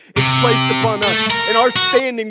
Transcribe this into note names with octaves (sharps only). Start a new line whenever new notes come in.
C3
A3 A4
A#4
F#4